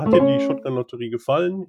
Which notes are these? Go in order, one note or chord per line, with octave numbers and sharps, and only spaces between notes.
A3
C5
C#4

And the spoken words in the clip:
Hat dir die Shotgun-Lotterie gefallen?